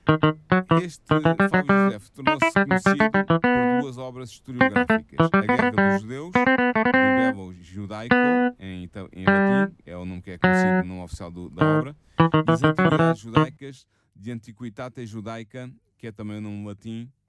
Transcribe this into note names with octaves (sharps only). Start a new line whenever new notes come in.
D#3
D#3
F#3
E3
D#3
E3
G3
F#3
G3
D#4
E4
G3
F#3
G3
A3
G3
E3
B3
C4
B3
A3
E3
G3
B3
A3
B3
G3
B3
C4
B3
A3
B3
C4
B3
G3
F#3
D#3
E3
D#3
E3
D#3
F#3
E3
D#3
E3
D#3